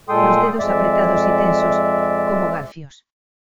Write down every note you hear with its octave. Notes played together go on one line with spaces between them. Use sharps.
A#2 G#3 A4 G5 C6 D#6
F2 G#3 D5 E5